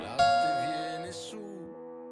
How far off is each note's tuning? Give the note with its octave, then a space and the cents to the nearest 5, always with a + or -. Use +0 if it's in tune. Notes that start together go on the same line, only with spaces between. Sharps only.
C#5 +0 F5 +0